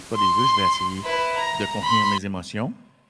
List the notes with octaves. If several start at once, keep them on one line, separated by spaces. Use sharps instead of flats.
C6
E4 B4
A#5
B5 C6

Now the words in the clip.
Pas des œufs, je vais essayer de contenir mes émotions.